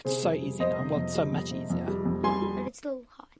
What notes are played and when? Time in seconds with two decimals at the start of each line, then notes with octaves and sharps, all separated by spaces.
0.05 C3 G#4 C5
0.23 F2
0.42 G3
0.59 F2 C5 D#5
0.79 C3
0.96 F2
1.15 G3
1.32 F2
1.51 C3
1.70 F2
1.88 G3
2.05 F2
2.24 G3 G#5 C6
2.42 G3